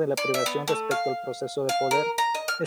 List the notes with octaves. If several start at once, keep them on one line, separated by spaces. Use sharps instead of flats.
D5
E5
B3
A3
F5
F5
A#4
A#5
D#5
F6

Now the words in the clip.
de la privación respecto al proceso de poder, el